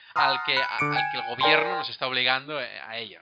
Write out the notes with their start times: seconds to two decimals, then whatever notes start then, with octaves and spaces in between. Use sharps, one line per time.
0.16 F#5 A5 A#5 C6 D#6 F6
0.57 B5 F#6 C#7
0.79 D3 D6 C#7 D7
0.96 G5 G#5 G#6 D7 E7
1.41 A#4 D5 G5 G#5 A#5 C6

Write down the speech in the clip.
al que, al que el gobierno nos está obligando eh, a ello.